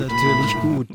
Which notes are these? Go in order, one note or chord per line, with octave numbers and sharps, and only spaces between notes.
A#2 B5
A2
G#2
A2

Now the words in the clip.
natürlich gut.